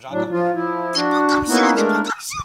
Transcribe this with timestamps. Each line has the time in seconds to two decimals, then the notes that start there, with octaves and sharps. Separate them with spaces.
0.11 A2 F#3 D4
0.30 F3 F4
0.54 F3 E4
0.95 D4 F#4
1.48 A#3 B3 C#4 D#4 E4 F#4
1.74 G#3 A3 D4 A#4